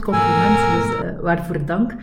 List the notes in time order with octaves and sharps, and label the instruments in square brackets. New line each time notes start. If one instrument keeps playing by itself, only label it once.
[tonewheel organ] G#2 B2 A3 [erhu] A#4 [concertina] G#5 [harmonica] E6